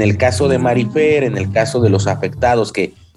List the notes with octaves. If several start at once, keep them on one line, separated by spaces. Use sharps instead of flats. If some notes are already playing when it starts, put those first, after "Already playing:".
G#2
F#1
F3
E3
G#3
C4
C3
G2
D3
G#2
D3
D#1